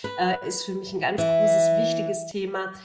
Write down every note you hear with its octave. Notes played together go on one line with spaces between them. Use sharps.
B4
E3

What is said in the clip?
äh, ist für mich ein ganz großes, wichtiges Thema.